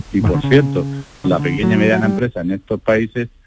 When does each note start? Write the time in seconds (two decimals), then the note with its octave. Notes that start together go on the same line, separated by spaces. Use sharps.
0.25 D#3
0.34 D3
0.44 C#3
1.24 D3
1.31 D#3
1.39 D3
1.63 F#3
1.92 F#3
2.04 G3